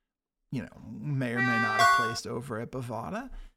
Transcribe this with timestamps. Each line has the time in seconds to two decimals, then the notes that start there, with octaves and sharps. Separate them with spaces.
1.36 G4
1.79 F5 C#6 F#6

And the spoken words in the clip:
you know, may or may not have placed over at Bovada.